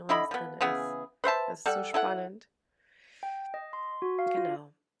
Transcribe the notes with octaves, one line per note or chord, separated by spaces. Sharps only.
D3 E4 D#5 B5
F3 B3
C#3 E3 B3 G#4
B4 C5 E5 A5
G3 A4 F#5
E4 A4 F#5
G5
D#5
C6
F#4
F5
F4